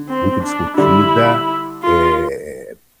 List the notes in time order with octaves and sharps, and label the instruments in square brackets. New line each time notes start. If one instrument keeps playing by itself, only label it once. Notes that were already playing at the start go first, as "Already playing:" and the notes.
Already playing: [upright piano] D3
[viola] C4
D4
[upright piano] D3 G3 D4 [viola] E4
[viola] F4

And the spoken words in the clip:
muito discutida, é,